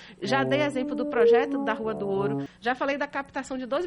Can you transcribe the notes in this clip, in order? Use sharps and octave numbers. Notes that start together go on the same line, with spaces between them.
C3
D4
A#4
C#4
D2
C#3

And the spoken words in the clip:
já dei exemplo do projeto da Rua do Ouro, já falei da captação de 2